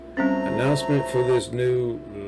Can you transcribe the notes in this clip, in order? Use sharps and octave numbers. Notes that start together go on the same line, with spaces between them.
F#3 G3 A3 C4 C#4 C5 A#5